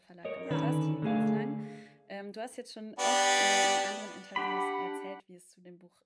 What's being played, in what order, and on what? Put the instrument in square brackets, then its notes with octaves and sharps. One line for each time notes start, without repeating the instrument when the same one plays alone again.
[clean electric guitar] A#4 C#5 D#5
D3 D#3 C#4 D4 B4
D3 A3 G#4 F5
[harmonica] B3 D4 G4
[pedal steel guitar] D4 G4 B5 [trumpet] F#5